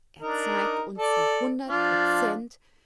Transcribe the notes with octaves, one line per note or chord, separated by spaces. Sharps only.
D4 D#4 A#4
A4 D5
F3 D4 F4